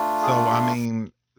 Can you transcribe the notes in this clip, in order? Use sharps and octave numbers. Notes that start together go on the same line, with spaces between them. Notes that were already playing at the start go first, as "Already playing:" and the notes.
Already playing: A3 D4 F4
G#4
G4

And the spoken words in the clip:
So I mean,